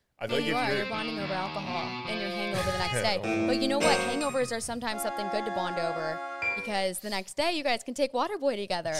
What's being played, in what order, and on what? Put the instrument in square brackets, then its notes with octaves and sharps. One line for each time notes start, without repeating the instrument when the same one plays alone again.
[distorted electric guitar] D4
C4
D#3
D#2
B2
F3
G#4
[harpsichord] A2
F#2 A#3 C5 C#5 F#5 D#6
D#6
[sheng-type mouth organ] C#4 F5 [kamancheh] F4 G#5
[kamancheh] B4 [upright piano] D7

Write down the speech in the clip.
I feel Well, like you if are. you're, You're bonding over alcohol and your hangover the next day. but you know what? Hangovers are sometimes something good to bond over because the next day you guys can take Waterboy together.